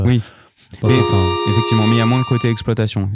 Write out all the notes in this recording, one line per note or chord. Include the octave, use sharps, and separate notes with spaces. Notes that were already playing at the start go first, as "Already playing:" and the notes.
F4 G#4 A#5 D6